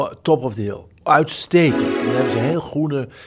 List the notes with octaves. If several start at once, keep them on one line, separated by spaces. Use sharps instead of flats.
B3 C#4 E4 F#4 G#4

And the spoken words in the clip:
top of the hill. Uitstekend. Want dan hebben ze heel goede